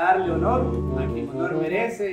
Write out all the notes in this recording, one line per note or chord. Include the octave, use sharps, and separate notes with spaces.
A2
D#2 A#2 D3 G3 D4 F#4
C3
A#2
C3
D#3
F#3